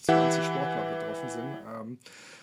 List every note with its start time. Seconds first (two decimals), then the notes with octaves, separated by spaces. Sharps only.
0.09 E3 E4 G4 E5 F#5